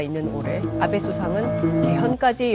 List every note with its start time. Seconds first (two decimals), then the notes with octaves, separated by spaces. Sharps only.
0.23 A2
0.44 A1
0.63 E3
0.83 A1
1.04 A1
1.23 A1
1.43 A1
1.63 E3
1.83 C#3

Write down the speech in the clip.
있는 올해 아베 수상은 개헌까지